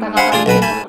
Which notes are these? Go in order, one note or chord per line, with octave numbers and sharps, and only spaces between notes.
C5 F5 F#5 G#5 B5
D4 F4 G#4 D5
B1 B2 B4 B5
G#5 A5 B5